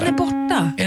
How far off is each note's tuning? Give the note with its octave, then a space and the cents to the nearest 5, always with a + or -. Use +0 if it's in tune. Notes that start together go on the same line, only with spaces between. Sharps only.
C#4 -25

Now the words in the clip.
om den de är där. borta. Är